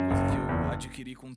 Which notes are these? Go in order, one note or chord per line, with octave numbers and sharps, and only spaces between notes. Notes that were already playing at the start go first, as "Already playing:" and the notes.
Already playing: F#2
F#1
F#1
E2